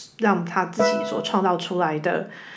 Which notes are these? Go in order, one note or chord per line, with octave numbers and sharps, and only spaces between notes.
B4 E5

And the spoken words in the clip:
让他自己所创造出来的